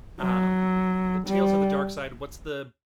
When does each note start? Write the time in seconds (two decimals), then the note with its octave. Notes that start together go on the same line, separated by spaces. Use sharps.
0.21 F#3
1.27 G3